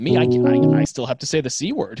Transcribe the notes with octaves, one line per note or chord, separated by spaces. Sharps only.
B2
B2
C#4
D#3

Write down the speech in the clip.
Me, I, I I still have to say the c word.